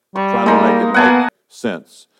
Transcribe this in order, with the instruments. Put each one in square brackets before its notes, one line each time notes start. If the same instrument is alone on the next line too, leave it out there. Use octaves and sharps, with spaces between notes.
[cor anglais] G3 [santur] C#6
[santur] G#3 D#4 [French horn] A#3
[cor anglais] A#3 [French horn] B3 [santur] F#5 G#5 A5